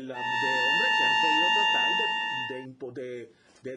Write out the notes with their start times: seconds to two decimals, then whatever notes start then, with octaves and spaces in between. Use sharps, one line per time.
0.18 A5 A#5